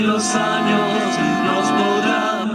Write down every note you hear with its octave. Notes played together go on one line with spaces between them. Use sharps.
F4 F#5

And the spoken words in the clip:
los años nos podrán